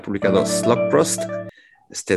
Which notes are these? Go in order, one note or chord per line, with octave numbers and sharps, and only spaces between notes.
A2 F#3 A3 D4 D5
E5
D5
E5
D5
E5
D5